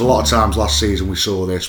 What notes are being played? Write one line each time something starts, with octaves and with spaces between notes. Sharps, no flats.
D2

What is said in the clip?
a lot of times last season we saw this.